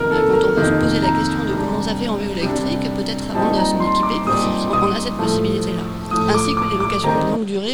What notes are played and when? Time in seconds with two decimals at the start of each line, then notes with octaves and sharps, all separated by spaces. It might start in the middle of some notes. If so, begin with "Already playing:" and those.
Already playing: F2 C3 D#3 A#3 A#4
0.11 A4
0.33 A#4
0.56 F2 C3 D#3 A#3
1.03 A#5
1.49 C3 G3 D4
2.42 C3 G3 D4
3.34 A#2 G3 C4 D#4 A5
3.57 A#5
3.80 C6
4.03 D6
4.26 A#2 G3 C4 D#4 D#6
4.73 D#6
5.19 A2 F3 A3
6.11 A2 F3 A3 D#6
6.34 D6
6.57 D6
6.80 D6
7.03 D#3 G3 C4 D#4 A#5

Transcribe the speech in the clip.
quand on veut se poser la question de comment ça fait en vélo électrique, peut-être avant de s'en équiper, on a cette possibilité-là ainsi que des locations de longue durée.